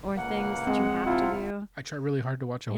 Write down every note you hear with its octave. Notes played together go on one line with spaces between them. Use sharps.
C#2 A#3 F#5
G#3 C4
C3 F3 E4 F4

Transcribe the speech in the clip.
or things that you have to do I try really hard to watch a In